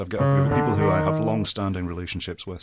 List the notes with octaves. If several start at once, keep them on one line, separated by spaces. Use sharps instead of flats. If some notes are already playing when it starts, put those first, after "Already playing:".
C#3
D3
D#3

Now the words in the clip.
I've got, I've got people who I have long-standing relationships with.